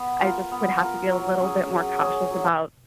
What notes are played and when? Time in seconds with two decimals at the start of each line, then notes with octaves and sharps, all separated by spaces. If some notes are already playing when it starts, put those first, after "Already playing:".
Already playing: B3
0.22 F4 A#4
0.52 B3
0.81 F4 A#4
1.11 F#3
1.41 C#4 G#4
1.71 F#3
2.01 C#4 G#4
2.31 F#3